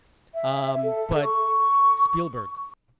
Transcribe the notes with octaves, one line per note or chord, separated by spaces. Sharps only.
E5
A4
C#6